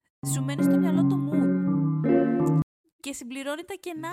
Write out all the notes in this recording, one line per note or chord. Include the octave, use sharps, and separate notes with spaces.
C#3
F#3 C#4
C#3
F#3 C#4
D#3
A#3 C#4 F4
D#3